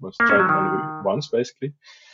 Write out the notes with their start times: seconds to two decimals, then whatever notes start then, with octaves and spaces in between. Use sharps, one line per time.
0.20 A#3
0.30 C#4
0.39 F#3
0.49 D#3